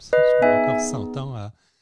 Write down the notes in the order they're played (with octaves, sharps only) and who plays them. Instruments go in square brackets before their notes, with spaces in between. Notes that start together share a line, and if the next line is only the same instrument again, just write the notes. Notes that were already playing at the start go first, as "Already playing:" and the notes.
[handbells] B4 D#5
B3 D#4 G#4 E5 G#5